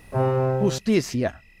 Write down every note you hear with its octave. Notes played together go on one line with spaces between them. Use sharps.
C3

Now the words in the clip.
justicia.